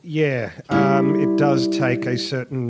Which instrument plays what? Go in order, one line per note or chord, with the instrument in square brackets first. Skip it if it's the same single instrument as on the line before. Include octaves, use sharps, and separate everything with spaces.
[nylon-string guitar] G3 E4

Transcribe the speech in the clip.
yeah, um, it does take a certain